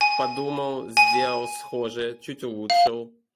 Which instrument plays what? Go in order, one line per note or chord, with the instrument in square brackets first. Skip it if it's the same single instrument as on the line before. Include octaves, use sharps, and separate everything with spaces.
[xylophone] G#5
G#5
F5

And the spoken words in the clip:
подумал, сделал схожее, чуть улучшил,